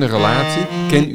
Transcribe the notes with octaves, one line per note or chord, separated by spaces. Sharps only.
D#3
F3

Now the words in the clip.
de relatie, ken